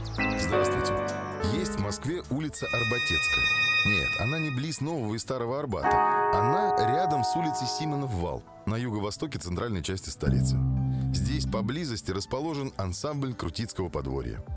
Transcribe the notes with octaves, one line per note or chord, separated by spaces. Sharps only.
G#2 C4 B6 D#7 E7
G1 F#4 D5
G#3 A4
D#6 A#6
D#4 F#4 G#4 D#5
C2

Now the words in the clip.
Здравствуйте. Есть в Москве улица Арбатецкая. Нет, она не близ Нового и Старого Арбата. Она рядом с улицей Симонов Вал, на юго-востоке центральной части столицы. Здесь поблизости расположен ансамбль Крутицкого подворья.